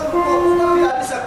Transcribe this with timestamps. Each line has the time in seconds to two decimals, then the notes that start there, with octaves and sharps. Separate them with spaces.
0.12 F4